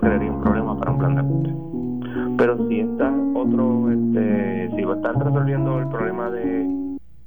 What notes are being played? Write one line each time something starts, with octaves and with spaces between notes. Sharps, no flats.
C#2
C#2
C#3
E3
B2
B2
A#3
C#4
A#2
A#2
G#3
D#4
C#3
E4
F#3
C#4